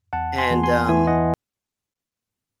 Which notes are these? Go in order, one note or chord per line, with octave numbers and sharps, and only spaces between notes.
E2 F#5 A5
G#5 C6
E2
G#5 C6
E3 E5 G#5
D#5 F#5